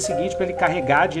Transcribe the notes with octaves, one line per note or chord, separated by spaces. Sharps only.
D#5
C5 F5
C5
C5 G5
C5